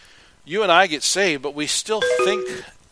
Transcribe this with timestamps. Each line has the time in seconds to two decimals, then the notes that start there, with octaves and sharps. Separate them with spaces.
2.02 B4
2.10 D#5
2.19 F#4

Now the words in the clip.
You and I get saved, but we still think